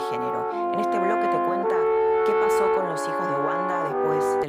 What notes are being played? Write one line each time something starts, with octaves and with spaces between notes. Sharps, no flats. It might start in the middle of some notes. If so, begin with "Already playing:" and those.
Already playing: C#4 F#4 A4
G#3 C4 F4
C#4 F#4 A4
D4 F4 G#4 C#5
B3 D#4 G4 B4